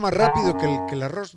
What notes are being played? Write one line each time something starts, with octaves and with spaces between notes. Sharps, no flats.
D3
D#3
F#2
F#2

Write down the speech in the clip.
más rápido que el, que el arroz